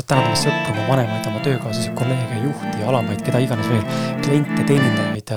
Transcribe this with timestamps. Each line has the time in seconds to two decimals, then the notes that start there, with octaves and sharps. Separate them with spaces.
0.12 D3 F3 C4 E4 A#5
0.42 F3 A#3 E4 A5
0.74 F3 C4 E4 G5
1.04 F3 A3 E4 G5
1.35 C3 E3 G3 F5
1.67 A#2 F3 A3 E5
1.97 F3 C4 E4 F5
2.28 A2 E3 A#3 G5
2.59 A2 E3 G3 A#3 D4 G5
2.91 A2 F3 A#3 F5
3.21 E3 A3 D4 E5
3.52 A2 E3 A#3 E4 D5
3.83 C3 E3 A3 C4 E5
4.15 E3 A#3 D4
4.45 E3 A3 D4
4.76 A2 E3 G3 D4 D5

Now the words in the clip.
saad tänada oma sõpru, oma vanemaid, oma töökaaslasi, kolleege, juhti, alamaid, keda iganes veel. kliente, teenindajaid